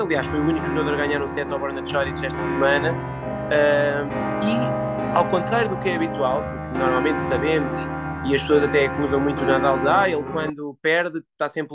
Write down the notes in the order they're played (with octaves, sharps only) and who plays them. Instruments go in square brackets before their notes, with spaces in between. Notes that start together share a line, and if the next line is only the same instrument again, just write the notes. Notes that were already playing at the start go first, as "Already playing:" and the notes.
Already playing: [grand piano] D#2 C#3 F3
D#2
C#3 F3
D#2
C#3 F3
D#2
C#3 F3
C2
A#2 G#3 C4 D#4
C2
A#2 G#3 C4 D#4
C2
A#2 G#3 C4 D#4
C2
A#2 G#3 C4 D#4
D#2
C#3 F3 C4 F4
D#2
C#3 F3 C4 F4
D#2
C#3 F3 C4 F4
D#2
C#3 F3 C4 F4
C3
D#3 F#3 C#4 G#4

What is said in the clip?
Aliás, foi o único jogador a ganhar um set ao Bernard Choric esta semana. Uh, e ao contrário do que é habitual, porque normalmente sabemos e, e as pessoas até acusam muito o Nadal de ah, ele quando perde está sempre